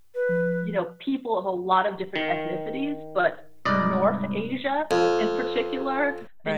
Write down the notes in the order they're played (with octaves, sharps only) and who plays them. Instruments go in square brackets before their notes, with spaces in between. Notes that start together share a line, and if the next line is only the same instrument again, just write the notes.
[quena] B4
[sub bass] F3
[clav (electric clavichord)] D#3
[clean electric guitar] C2 G#2 [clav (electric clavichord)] D5 D#5
[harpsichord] F2